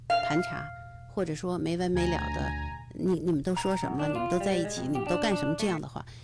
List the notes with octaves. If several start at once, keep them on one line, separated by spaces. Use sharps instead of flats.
F5
D2 G#5 A#5
A#5
F#2
D4
F4
G3
G#3
F2
G4
D4
D4
A3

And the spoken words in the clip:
盘查，或者说没完没了的，你你们都说什么了？你们都在一起，你们都干什么？这样的话，